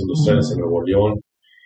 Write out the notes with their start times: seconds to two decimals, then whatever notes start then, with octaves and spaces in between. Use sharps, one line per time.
0.13 D#3
0.19 D3
0.25 G#3
0.30 A#3
0.36 B2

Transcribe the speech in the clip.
industriales en Nuevo León,